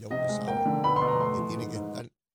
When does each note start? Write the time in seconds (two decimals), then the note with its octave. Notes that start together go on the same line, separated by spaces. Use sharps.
0.10 C3 D#5
0.29 G#3
0.47 A#3 G5
0.66 D3
0.84 B2 B5
0.96 C6
1.01 B2
1.08 A#5
1.20 A3 C6
1.38 E3
1.57 G#2
1.75 G#2